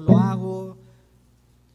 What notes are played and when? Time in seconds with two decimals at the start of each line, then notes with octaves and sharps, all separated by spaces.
0.08 B2 F#3 G#3 A3 A#6